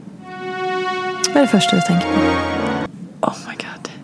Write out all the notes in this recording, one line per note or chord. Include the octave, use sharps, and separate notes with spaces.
F#4
F5
F2 C#4 D#4 A#4 C#6
A2 D3 B3 F#5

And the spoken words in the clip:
Vad är det första du tänker på? Oh my god.